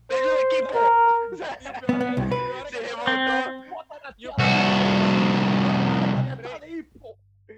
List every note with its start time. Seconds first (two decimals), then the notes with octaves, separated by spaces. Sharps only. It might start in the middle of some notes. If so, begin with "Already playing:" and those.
0.12 C5
0.75 A#4
1.89 B3
2.01 B3
2.17 C2
2.32 B4
3.07 C4
4.39 C2 F#4